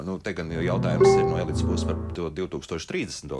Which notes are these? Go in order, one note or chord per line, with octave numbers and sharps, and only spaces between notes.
C#2 B2 F3
G4 G5
E2 A2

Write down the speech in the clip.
Nu, te gan jautājums ir no elites puses par to 2030.